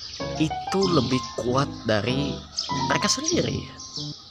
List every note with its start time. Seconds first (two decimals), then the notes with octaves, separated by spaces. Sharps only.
0.19 C#2 C#3 E3 C#5
0.35 F5
0.50 F#5
0.67 G5
0.82 F#1 F2 C#3 F#3 C6
1.13 C6
1.45 G#1 G#2 E3
2.07 D2 C3 D#3 G3 B3
2.69 F2 C#3 F3 A#3 B5
2.79 A#5
2.90 B5
3.01 C6
3.32 F1 E2 C#3
3.97 D3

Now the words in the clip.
itu lebih kuat dari mereka sendiri